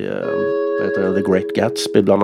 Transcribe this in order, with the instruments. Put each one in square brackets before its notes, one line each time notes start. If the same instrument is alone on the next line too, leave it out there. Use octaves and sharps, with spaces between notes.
[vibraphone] B3 E4 G#4 [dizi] C#5